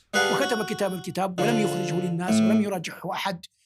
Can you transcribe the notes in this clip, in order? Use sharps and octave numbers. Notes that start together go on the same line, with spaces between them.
G3 G#4 B4 F5 F#5 A5
F#4
D3 F3
A2